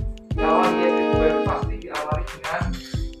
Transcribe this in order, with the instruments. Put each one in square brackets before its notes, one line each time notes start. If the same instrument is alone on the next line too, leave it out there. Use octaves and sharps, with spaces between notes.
[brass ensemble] A#3 D#4 [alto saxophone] G#4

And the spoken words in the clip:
di awal IST 2 itu pasti diawali dengan